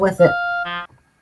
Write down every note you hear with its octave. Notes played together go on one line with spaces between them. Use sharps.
F5
F3